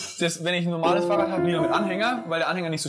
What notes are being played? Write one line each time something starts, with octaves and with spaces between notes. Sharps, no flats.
F3
E4
F4
E4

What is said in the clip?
das, wenn ich ein normales Fahrrad habe, lieber mit Anhänger, weil der Anhänger nicht so